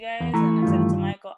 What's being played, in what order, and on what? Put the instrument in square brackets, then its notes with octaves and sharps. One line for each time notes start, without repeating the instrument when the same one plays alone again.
[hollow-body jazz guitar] E2
[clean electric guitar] E3 A3 [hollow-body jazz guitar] A#5
[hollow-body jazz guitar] G2 D#3 F4